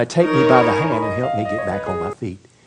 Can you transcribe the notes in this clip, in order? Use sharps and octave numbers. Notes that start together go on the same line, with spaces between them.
D#4 A#4 C#5
D#6
C#6
B5
G#5
G#5
B5
D#5
F5
D#5
C#5
B4
G#4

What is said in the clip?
of take me by the hand and help me get back on my feet.